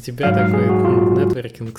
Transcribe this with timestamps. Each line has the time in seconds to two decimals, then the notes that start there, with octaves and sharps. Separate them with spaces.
0.23 G#2 F#3 F5
0.39 F5
0.54 G#4
0.69 F#4
0.85 F4